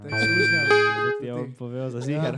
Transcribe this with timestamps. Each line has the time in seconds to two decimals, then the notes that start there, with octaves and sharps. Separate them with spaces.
0.12 A2 G6 D7
0.70 G#4